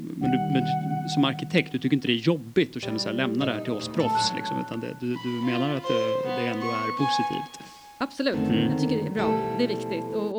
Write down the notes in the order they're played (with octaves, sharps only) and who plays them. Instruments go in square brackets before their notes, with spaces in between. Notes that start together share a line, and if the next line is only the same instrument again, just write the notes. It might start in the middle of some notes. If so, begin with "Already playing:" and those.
[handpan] D#3 G3 [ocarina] F#5
[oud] G3
D#4
D2
A4
F#3
[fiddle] B5
F4
C5
B3
C#6
G#5
[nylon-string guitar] F#2 D3 D#3 A3 B3 C4
B2 E3 F3 G3 A3 A4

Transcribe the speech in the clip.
men, du, men som arkitekt, du tycker inte det är jobbigt och känner så här, lämna det här till oss proffs. Liksom, utan det, du, du menar att det, det ändå är positivt. Absolut, mm. jag tycker det är bra. Det är viktigt och,